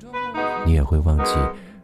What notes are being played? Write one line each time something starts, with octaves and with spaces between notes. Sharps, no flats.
B4
B2 G#3 B3 D#4
B2 G#3 B3 D#4 A#4